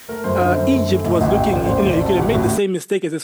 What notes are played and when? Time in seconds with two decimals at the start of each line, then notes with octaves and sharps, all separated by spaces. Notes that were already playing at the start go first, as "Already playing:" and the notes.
0.09 A3 A#4
0.24 F#2 C5
0.34 A#4
0.40 D3 C5
0.57 F#2
0.73 A3
0.89 F#2
1.05 A2 D#5
1.21 A1
1.29 G5
1.37 A3
1.53 A1 D5
1.66 A2 C5
1.80 D5
1.85 A1
2.01 A3 A4
2.17 A1 G4
2.34 A2 F#4